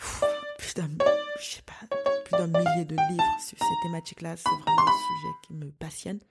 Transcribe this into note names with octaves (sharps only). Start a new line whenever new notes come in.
D5
C#5
D5
C#5
C#5
D5
D5
F5
G5
A5
A#5
B5
A#5
C6
B5